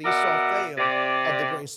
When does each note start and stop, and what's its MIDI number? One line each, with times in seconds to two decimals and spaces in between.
0.05 0.64 47
0.05 0.64 70
0.05 0.64 74
0.05 0.64 76
0.05 0.64 78
0.78 1.56 48
0.78 1.56 74